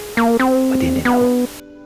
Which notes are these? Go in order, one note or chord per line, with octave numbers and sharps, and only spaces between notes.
A#3
C4
B3